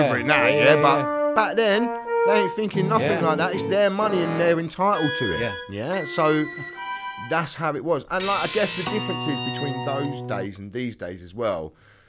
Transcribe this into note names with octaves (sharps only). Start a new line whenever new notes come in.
D4
A#3
A#4
D#3 F#3 A3 B3
E2 A2 G#3 C#4 F5 F#5
F3 G#3 A#3 C#4 A4
D4 F#4 A4
A2 C#3 A#3 A4 B4
G#1 F#2 B2 G#3 D4
B4 G#6
F4 B6
G5 B5
A#4 C5
B2 B3 F#4 A#5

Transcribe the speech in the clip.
over it now. Yeah, Yeah, but back then they ain't thinking nothing like that. It's their money and they're entitled to it. Yeah. yeah. So that's how it was. And like I guess the differences between those days and these days as well.